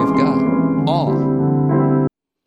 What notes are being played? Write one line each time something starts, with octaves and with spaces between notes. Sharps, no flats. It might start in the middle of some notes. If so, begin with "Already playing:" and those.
Already playing: C3 E3 G#3 C#4 C6 D6
C3 C6
E3 G#3 C#4
D3
G3 C4 E4
D3
G3 C4 E4